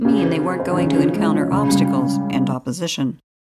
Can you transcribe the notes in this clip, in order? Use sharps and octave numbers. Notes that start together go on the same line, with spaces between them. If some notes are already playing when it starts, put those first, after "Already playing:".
C#3 G4
C4
C4
C5
D#3
C#3 C#4
F3
G#3
F3
C#3
G3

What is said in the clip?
mean they weren't going to encounter obstacles and opposition.